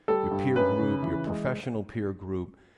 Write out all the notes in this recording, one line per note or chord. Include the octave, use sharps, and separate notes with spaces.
G3 A4
G2
F#2 B4
C#3
E3
G#3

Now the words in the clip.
your peer group, your professional peer group,